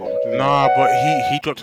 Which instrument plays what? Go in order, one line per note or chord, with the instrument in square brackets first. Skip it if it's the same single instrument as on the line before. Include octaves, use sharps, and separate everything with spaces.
[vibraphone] B4 C#5 D#5
[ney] F#5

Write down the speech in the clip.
bollocks. Please. Nah, but he he dropped